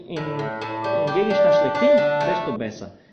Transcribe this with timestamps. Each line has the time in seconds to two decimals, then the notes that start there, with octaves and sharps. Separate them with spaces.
0.16 A2
0.39 A2
0.62 A2
0.84 G3
1.07 G4
1.30 D4
1.52 G4
1.75 D4
1.98 D3
2.21 A3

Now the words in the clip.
in Gegenstand schlechthin, desto besser.